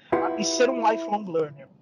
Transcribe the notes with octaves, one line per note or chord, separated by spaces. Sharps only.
E4 F4 G4 B4 F#5